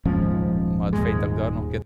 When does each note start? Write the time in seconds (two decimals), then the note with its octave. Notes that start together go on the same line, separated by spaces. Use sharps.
0.05 D#1 G#2 F3 C#4
0.93 D#1 D#2 G#2 G#3